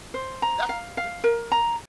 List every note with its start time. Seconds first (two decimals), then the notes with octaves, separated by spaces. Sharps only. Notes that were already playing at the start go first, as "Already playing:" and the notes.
0.14 C5
0.42 A#5
0.69 F5
0.97 F5
1.24 A#4
1.52 A#5